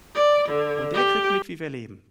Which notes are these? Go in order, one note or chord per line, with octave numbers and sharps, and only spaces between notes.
D5
D3
G4